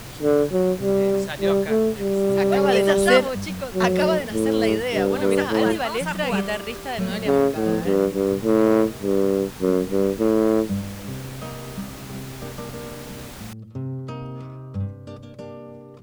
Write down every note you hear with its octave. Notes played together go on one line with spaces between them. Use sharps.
D3
F#3
G3
G3
A3
G3
F#3
A2
G2
G2
A2
C#3
A2
G2
G2
A2
G2
F#2
G2
A2